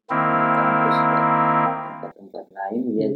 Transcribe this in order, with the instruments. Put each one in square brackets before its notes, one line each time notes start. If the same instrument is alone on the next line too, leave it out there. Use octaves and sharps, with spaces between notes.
[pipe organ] D#3 A#3 C4 E4